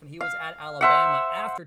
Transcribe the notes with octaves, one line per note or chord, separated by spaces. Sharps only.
F5
C5 E5 F#5